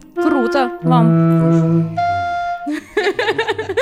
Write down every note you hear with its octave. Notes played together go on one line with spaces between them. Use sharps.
F4
E3
F5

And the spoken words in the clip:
Круто вам. Это точно они были.